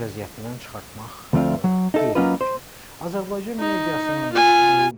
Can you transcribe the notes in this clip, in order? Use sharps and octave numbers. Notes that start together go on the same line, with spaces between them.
D2 F3 A3 C4 F4
F#3
D#4 A4 E5
F#3 A#3 C#4 D#4 F4 B4
C5
D#4
F4 G#5